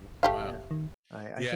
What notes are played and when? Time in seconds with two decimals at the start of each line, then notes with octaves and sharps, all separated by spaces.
0.23 F#1 A3 G4 F5
0.71 D#3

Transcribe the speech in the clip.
wow. I, I yeah.